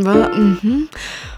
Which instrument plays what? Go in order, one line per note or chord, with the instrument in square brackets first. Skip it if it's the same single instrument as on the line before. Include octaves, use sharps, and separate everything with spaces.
[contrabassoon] D3 [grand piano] F4 A4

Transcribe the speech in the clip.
Mm, wa- mhm.